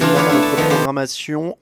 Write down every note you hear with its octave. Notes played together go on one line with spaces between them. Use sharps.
E3 D4 F4
B3 B4 C#5 D5 F5
A3 D4 E4
A5
D#3 F3 B3
B3 G4 C5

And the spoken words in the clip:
évidemment hein. notre programmation.